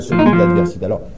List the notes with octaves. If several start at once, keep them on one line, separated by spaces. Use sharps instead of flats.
F3
D#4
G#3
F3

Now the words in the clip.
celui de l'adversité. Alors,